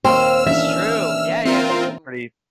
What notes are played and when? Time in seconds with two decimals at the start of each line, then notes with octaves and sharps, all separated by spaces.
0.04 D#2 A#3 C4 C5 G5 E6 F6
0.47 E3 C#4 D4 E5
1.45 C4 F4 A#4
1.70 C5